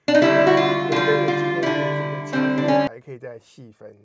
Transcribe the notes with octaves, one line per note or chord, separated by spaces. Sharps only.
D4
D#4
D3 G3 E4
F#4
F4
D3 G3 F4
F4
D3 G3 E4
D3 G3 C4
D4
C#4